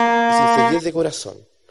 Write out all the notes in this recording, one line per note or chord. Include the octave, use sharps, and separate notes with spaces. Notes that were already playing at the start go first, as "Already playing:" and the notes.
Already playing: A#3
A#3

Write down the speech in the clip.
y sin sellez de corazón,